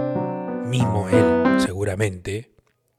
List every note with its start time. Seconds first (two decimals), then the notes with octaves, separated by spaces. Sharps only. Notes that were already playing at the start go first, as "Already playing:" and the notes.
Already playing: C3 C4 D4
0.15 F#3
0.48 B3
0.80 F#2
1.12 B3 E4
1.45 G3 C4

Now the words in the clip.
mismo él, seguramente,